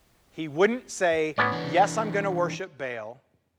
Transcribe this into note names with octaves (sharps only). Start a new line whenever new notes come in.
A2 B3 C#4 D5
E3 D4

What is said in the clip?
He wouldn't say, Yes, I'm going to worship Baal